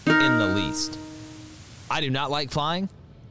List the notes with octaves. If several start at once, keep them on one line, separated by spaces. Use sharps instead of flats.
D#4 A#4